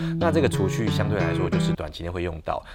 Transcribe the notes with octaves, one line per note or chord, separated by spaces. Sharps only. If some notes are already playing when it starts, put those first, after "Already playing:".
Already playing: E3
F#2
C#3
F#2 D3
C#3 E3
E3 G3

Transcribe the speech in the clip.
那这个储蓄相对来说就是短期内会用到。